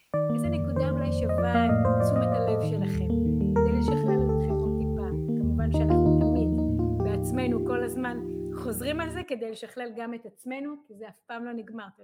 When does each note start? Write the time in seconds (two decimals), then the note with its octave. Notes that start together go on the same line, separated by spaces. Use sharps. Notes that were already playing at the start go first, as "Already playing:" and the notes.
0.14 D#3 D5
0.30 A#3
0.45 F2
0.60 F2
0.76 D#3 C5
0.91 A#3
1.07 F2
1.23 F2
1.29 D#5
1.38 F3 D5
1.54 A#3 F5
1.69 A2 D#5
1.85 A2 C5
2.00 F3 D5
2.16 A#3 D#5
2.32 A2 D5
2.47 A2 A4
2.63 D#3
2.79 G3
2.94 D#2
3.10 A#3
3.26 D#3
3.41 G3
3.56 D#2 A#4
3.72 A#3
3.88 D3 A4
4.03 A3 G4
4.19 D2
4.29 A4
4.35 D2
4.50 D3 G4
4.66 A3
4.82 D2
4.97 D2
5.12 D#3
5.28 A#3
5.44 D#2
5.60 D#2
5.74 D#3 D#4
5.90 A#3 F4
6.06 D#2 D#4
6.21 D#2 D#4
6.36 F3 D#4
6.52 A#3
6.58 D#4
6.68 A2
6.79 A2 F4
7.00 F3 G4